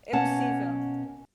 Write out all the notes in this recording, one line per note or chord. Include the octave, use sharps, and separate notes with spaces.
B2 A#3 C#4 F#5 A5